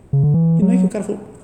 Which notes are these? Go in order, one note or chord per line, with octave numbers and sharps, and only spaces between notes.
C#3
D3
E3
F#3